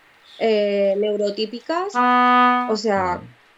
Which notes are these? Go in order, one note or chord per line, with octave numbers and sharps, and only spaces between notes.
B3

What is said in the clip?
eh, neurotípicas, o sea,